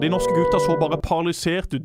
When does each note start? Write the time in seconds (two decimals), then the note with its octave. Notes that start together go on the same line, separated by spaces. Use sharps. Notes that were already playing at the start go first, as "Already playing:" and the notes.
Already playing: A#2 G3 A#3
0.14 B4
0.47 D3 G3 A#3